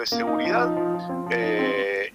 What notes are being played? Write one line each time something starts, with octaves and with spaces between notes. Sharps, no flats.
A#3
D#4
F3
D#4
F3
F3
C4
F3
D#4
C4